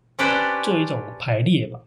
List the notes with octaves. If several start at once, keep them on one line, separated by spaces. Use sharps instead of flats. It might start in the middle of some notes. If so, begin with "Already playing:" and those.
C#4 D4 G4 B4 C5 D5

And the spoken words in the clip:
做一种排列吧。